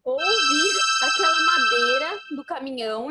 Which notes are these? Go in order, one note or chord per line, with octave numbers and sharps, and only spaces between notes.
E6 G6